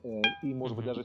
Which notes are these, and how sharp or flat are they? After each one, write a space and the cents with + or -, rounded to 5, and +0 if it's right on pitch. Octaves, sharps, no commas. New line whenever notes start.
G5 +40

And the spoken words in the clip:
э, и, может быть, даже